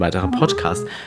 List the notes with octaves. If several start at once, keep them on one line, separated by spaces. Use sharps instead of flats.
E2 C#4
B3
B2 G#3 E4
G4
E2 G#4
B2 G#3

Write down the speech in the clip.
weiterer Podcast.